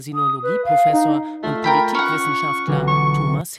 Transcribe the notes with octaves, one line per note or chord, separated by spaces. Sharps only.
D#6
B4
F5
D#4
A3 F4
A#4 G5 B5
C#4 F#5 C#6
B1 D3 E3
C#6